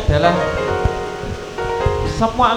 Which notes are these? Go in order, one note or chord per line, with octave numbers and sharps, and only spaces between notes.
F#1 F2 D#3 C5 D#5
A#4 C#5
D#5
A#4 C#5
G#4 C5
F#4 A#4
F#4 A#4
A#4
G#4 C5
D#3